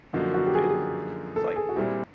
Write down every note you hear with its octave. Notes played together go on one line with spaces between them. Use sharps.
F#2 D3 F3 A#3 D#4 F#4
F#4
G4
G#4
A4
G#4
F#4
A#2 G3 C4 E4 G4